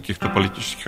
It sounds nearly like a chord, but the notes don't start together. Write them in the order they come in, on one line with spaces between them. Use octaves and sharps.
G3 C4 F3 B3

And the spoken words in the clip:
каких-то политических